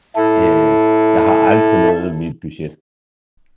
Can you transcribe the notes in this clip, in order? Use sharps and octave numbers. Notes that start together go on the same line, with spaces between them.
E4 A4